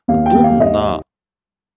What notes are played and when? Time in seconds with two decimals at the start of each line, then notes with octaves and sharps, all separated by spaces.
0.08 D#2 F5
0.26 G5
0.35 D#2
0.44 F5
0.60 D#2 D#5